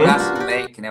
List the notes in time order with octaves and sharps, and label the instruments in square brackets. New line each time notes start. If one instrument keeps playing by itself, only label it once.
[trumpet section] B3 D4 F4 A#4 [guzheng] G4
[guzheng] F#4
F#4 G4
F#4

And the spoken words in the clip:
braço em leque, né?